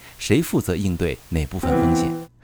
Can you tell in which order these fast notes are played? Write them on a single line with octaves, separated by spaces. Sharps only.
C4 B3 E3